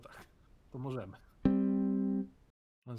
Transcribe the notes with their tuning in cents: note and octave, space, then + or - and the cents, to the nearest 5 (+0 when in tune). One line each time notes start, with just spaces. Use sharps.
G3 +10 C4 +0